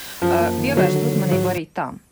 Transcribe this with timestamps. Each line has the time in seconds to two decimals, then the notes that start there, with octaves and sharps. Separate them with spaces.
0.22 F#2 F3
0.40 A#3
0.58 D#3
0.76 D3 F#3
0.95 D3
1.13 F3
1.31 G#2 F#3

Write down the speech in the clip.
pievērst uzmanību arī tam.